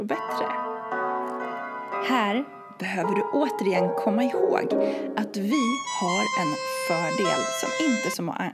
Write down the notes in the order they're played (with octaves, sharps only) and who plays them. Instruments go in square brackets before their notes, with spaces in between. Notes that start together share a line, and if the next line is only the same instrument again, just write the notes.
[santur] A3 F5 B5
A3 B3 D#5
B3 C#4 F#4
B4 F5 B5
G3 E5 F5 D#6
[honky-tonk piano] G#4 A4 G#5 A#5 B5 F6
A#4 C#5 G5
F#4 G#4 A#4 C5
G#3 C#4 D#4
[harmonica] C#6
B5
C6
C5
E5
C5